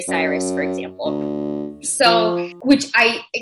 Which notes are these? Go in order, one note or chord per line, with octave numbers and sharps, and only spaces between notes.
F#2
D2
F3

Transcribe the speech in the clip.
Cyrus, for example so, which I